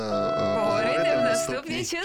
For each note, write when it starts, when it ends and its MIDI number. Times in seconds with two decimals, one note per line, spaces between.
0.10 1.62 50
0.10 1.62 66
0.10 1.62 76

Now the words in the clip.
поговорити, поговорити в наступній частині.